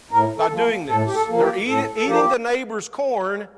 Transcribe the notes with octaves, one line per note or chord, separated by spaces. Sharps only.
A2 A#4
A4
F3 A#3
A2 A4
G4
A4
F3 A#3
G4
A2 A4
A4
F3 A#3 G4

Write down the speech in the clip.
by doing this. They're eat, eating the neighbor's corn